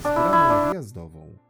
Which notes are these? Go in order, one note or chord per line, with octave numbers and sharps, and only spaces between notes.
D4
E4
E4
D4